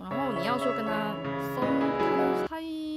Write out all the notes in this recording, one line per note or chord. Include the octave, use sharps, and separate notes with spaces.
C#3 C#5 E5
C#5 E5
C#3
C#5 E5
E3 C#5 E5
C#3
A#2 B4 D#5
E4 G#4
F#3 E4 G#4
D#4 F#4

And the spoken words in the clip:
然后你要说跟他松他的猜